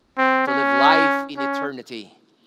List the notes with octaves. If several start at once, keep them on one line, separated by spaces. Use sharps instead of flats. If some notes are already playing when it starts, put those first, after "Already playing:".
C4
C#4
C#4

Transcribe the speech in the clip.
to live life in eternity